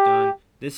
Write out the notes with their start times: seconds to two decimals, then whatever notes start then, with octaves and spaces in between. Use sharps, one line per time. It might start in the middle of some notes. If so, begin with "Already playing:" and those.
Already playing: G4